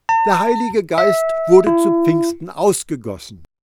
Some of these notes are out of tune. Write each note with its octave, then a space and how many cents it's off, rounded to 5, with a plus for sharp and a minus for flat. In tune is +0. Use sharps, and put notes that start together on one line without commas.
A5 +45
E5 -20
E4 +35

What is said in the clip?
Der Heilige Geist wurde zu Pfingsten ausgegossen.